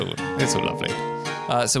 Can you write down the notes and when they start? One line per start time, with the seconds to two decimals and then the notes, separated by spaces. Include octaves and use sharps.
0.17 F#2 C#4 A5
0.39 D3 G#3 A#3 B3
0.88 A#3 F4 E5
1.25 F#4 G#4 A#4 D#5 G5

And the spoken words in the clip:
all it's all lovely. Uh, so